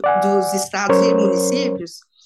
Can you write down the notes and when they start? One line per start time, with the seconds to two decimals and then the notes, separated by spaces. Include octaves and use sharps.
0.04 D5 F#5 G#5
0.89 F#3 C#4 A#4 C5 C#5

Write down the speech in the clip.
dos estados e municípios,